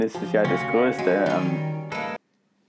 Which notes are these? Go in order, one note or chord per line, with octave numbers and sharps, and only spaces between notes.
F3 G4
D2 C#4 F4 F#4
F#3 G#3
D#3 G3 C#4
G#3 A#3 A4 B4